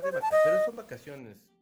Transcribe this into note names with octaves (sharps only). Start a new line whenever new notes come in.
C#5
C5
A5
D#5